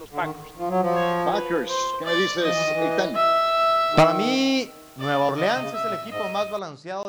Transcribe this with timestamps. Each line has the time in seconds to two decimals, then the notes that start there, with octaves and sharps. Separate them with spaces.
0.11 D3
0.20 D#3
0.57 F3
0.69 F#3
0.81 F3
0.94 C#5
1.31 B4
1.68 C5
2.05 D5
2.42 F3 D#5
2.52 E3
2.62 D#3
2.73 E3
3.15 E5
3.90 D#3
5.00 D5
5.36 D3 D#5
5.55 C3
5.61 C#3
5.73 E5
5.87 A#2
6.11 G#2 D#5